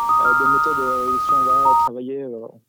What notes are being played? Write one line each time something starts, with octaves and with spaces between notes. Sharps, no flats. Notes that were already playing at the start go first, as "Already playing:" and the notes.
Already playing: A#5 D6
D#6
F6
D#6
D#6
D#6
D#6
D#6
A#5